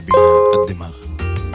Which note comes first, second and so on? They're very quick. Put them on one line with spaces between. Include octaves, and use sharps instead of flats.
C6 C5 G#4